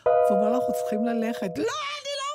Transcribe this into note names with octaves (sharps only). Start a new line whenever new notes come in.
B4 D#5 F5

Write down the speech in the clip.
ואומר לו, אנחנו צריכים ללכת. לא, אני